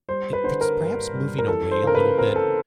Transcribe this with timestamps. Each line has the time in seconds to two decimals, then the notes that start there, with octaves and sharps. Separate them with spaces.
0.08 G3 C5
0.33 B4
0.44 D3 C5
0.61 A#4
0.79 G2
1.14 G3
1.39 A#4
1.48 E3 A4
1.71 C5
1.83 C#3 A#4
1.95 B4
2.18 C4 A#4
2.30 A#4
2.36 A4